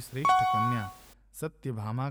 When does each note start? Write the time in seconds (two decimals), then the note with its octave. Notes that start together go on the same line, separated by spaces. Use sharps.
0.25 F#5 C#6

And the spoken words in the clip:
श्रेष्ठ कन्या सत्यभामा